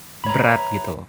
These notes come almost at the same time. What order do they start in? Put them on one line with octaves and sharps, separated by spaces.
B5 C#5 A#5 B4 E5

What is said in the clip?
berat gitu